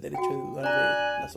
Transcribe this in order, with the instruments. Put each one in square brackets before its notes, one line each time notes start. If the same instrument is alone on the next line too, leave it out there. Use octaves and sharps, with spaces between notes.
[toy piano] F#4 G5
[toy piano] D4 [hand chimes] D5 A#5 [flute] G#5 [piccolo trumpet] F#6